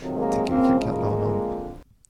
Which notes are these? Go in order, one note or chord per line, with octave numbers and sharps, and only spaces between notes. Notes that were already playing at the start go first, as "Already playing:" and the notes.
Already playing: F2 C3 D#3 F#3
G#3 A#3
F#2 C#3 F3 A#3 C4
G#3 A#3
F2 D3 F3